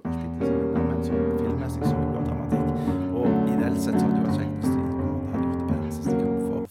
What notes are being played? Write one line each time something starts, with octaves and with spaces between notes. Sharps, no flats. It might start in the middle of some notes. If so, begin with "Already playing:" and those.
E2
B2 G3 A#3 C#4
E2
B2 G3 A#3 C#4
E1
D#2 D3
E1
D#2 D3
F#2
D3 F#3 A3
F#2
D3 F#3 A3
G1
F2 C3
G1
F2 C3
D#2
C#3 F#3 A#3